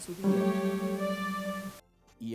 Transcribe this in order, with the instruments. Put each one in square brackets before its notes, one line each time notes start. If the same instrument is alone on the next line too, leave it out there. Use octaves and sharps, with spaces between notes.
[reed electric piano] F#3 G3 [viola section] A3 G4 C#5
[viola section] D5